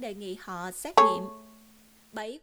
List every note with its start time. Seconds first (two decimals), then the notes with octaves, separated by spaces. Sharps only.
0.97 A3 G#4 C#5